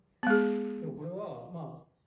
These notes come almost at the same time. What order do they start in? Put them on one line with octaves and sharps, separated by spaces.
B3 G#3 G#4